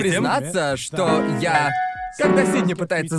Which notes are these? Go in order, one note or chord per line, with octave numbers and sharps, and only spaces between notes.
G#3 C4 E4 A#4 F5
F#5 G#6 A6 C7
E3 F#3 G3 A3 D4 F#4